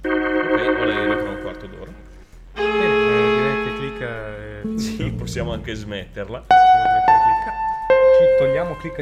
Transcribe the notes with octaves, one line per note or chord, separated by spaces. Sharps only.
D#4 F#4 C5
A3 G#4
A3
A#1
D#1
F#5
F#5
A5
C5